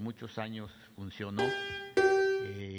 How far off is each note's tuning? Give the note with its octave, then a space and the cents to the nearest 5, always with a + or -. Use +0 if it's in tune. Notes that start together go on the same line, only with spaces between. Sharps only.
G4 +20
G4 -25